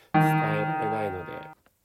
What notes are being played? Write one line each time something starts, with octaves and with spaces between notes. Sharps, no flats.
D#3